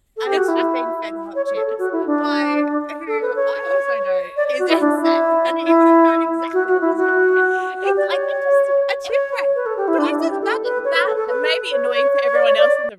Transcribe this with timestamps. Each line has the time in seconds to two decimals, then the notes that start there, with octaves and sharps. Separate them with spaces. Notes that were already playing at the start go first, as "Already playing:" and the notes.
0.17 A4
0.27 G4
0.38 F#4
0.48 E4
1.35 C#5
1.46 C#5
1.56 A4
1.67 A4
1.79 F#4
1.92 E4
2.06 D4
3.08 A4
3.22 B4
3.36 C#5
4.37 D5
4.48 D5
4.59 F#4
4.69 E4
4.81 D4
5.02 E4
5.67 E4
6.53 F#4
6.67 F#4
6.81 E4
6.97 F#4
7.82 G4
7.97 D5
8.11 C#5
9.12 C#5
9.55 B4
9.66 A4
9.77 G4
9.88 E4
9.99 D4
10.10 D4
10.20 E4
10.30 G4
10.42 A4
10.63 B4
10.85 C#5
10.95 B4
11.06 A4
11.17 A4
11.28 B4
11.71 C#5
11.93 C#5
12.14 C#5
12.25 C#5
12.35 D5
12.47 C#5
12.58 D5